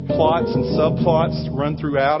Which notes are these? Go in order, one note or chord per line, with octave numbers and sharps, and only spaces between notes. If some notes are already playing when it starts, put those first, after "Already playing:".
Already playing: F#1
F2 D3 F3 D5
B1 B4
A#2 G#3 A#4
D#2 B4
D3 F3 G#3 D#4
F1
D#2 D#3 A#3 D#4